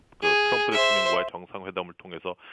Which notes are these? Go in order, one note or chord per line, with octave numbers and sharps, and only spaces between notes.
G#4
C5 E5